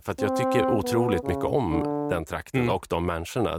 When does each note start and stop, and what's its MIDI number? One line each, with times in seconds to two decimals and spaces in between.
0.19 0.79 60
0.84 1.19 59
1.23 1.52 49
1.70 2.12 50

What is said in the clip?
För att jag tycker otroligt mycket om den trakten och de människorna.